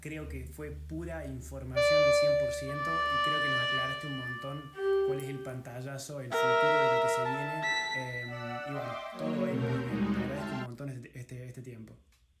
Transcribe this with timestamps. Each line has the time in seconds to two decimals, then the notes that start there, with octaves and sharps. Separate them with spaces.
1.77 D5
2.72 D5
4.76 G4
6.32 A#4 E5
7.25 A5
7.63 B6
8.26 D5 F#5 E6
8.70 D#5 E5 G5 C6 D6
9.10 F#3 A#3 C#5
9.47 D#2 B2 A3 C4 A#4 G6
9.84 D#2 G3 G#3 D#4 F#4
10.29 E5 G5 A5 C6 F6